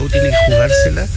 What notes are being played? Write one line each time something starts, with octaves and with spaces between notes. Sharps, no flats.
C#5
E5
D5
C#5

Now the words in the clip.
U tiene que jugársela,